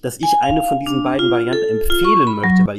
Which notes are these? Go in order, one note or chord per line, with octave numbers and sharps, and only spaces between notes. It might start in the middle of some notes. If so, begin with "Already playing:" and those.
G#5
F5
D4
F4
A4
F4
C#6
B5
F#3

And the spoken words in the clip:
dass ich eine von diesen beiden Varianten empfehlen möchte, weil